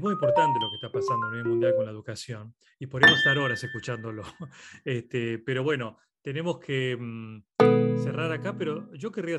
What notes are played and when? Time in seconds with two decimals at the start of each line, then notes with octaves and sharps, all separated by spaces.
0.06 D#6
0.23 D5
0.36 A#5
0.61 G7
0.94 G4
1.08 C6
1.22 F6
1.45 F4
1.63 C5
3.03 A6 G7
7.60 B2 D#3 G#3 B3 A4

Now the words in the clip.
muy importante lo que está pasando a nivel mundial con la educación, y podríamos estar horas escuchándolo. Este, pero bueno, tenemos que mm, cerrar acá, pero yo querría